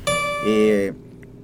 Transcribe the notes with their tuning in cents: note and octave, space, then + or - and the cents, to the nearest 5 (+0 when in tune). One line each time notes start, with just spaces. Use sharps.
D5 -15